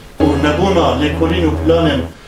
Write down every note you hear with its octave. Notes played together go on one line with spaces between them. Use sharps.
E2 C#4 G#4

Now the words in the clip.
که نبونا لیکولین و پلانن